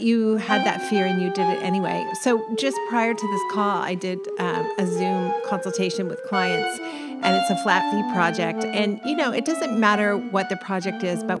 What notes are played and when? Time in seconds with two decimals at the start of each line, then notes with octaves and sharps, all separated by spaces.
0.18 A3
0.33 A#3
0.49 C4 G5
0.63 F4
0.78 F#4
0.94 G4 G5
1.39 G#5
1.84 A5
2.28 A4
2.51 A4
2.62 G4
2.74 G#4 A#5
3.19 G#4 B5
3.29 G4
3.41 F#4
3.52 G4
4.08 G4
4.24 G#4
4.38 A#4
4.53 A4 A5
4.65 G#4
4.76 G#4
4.87 A4
4.98 A#4 G#5
5.13 B4
5.28 A#4
5.43 C5
5.66 A#4
5.89 A#4
6.03 B4
6.18 C5
6.33 A#4 F#5
6.48 A4
6.63 F4
6.78 E4
6.92 D4
7.07 C4
7.23 C#4 F5
7.46 C#4
7.68 D4 A5
7.83 D4
7.97 B3
8.13 A3 G5
8.58 F#5
9.02 B3 F5
9.17 C4
9.32 C#4
9.47 C#4 E5
9.62 B3
9.78 A#3
9.92 A3 F#5
10.03 A#3
10.15 B3
10.26 A#3
10.38 F#5
10.82 A3 G5
10.97 A#3
11.12 A3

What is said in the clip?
you had that fear and you did it anyway so just prior to this call i did um, a zoom consultation with clients and it's a flat fee project and you know it doesn't matter what the project is but